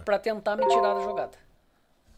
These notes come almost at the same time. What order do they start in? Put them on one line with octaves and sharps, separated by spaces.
C5 A#5 G4 F5 C6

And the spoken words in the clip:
pra tentar me tirar da jogada.